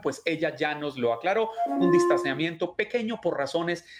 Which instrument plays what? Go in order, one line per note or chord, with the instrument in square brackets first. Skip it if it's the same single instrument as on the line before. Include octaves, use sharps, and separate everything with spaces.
[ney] F5
C#4
F4